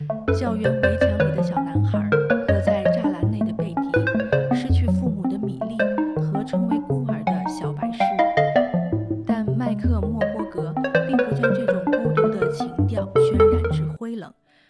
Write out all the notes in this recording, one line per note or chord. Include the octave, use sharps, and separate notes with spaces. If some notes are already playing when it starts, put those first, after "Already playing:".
Already playing: D3
A3
F#2 A4 B4
F#3
C3 C5 D5
F2 C5 D5
F2 C5 D5
D#3 B4 C#5
F3
C#4
G#2
G#3
D3 A#4 C5
A#3 B4 C#5
F#2 C#5 D#5
G3 D#5 F5
F3 C#5 D#5
D4
A2
A3
E3
C#4
A2 B4
C5
A3
C#5
C#3 C5 D5
B3
F2
F#3
E3
C4
C3
A3
G#3 C5 D5
D#4
D#3
C4
F#3
D4
C#3
A3
F#3 F#5 G#5
D#4
D3
A#3
G3 F5 G5
E4 D#5 F5
D3 D#5 F5
B3 D5 E5
F3
A2
A2
A3
C3
G#3
E2
D#3
G#3 C#5 D#5
E4
D#3
C4
C#5
E3 C5 D5
B3
B4 C#5
C#3
A#4 C5
G3
F#3 B4 C#5
D4
C5 D5
D#3
A4 B4
A3
D3 A#4
B3
G2
G3
C3 A4
E2
A4
E2
A#4
D#3